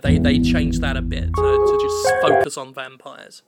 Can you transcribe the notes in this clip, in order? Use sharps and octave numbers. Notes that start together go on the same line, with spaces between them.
G#1 E2
G#4 C#6
C5 F#5 G#6
G4 A#4 B4 E5 F5 G5